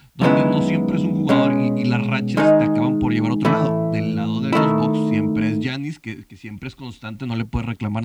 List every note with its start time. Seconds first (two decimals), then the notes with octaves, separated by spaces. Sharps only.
0.21 F#2 D#3 G#3 B3 E4
1.29 B2 G#3 C#4
2.37 D#3 G#3 D#4
3.45 A2 E3 A3 E4
4.53 D#3 A3 E4